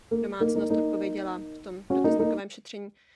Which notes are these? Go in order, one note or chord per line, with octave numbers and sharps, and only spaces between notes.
A#3
A#3 D#4
A#3 D#4
A#3 D#4
C#4 F#4
A#3 D#4
A#3 D#4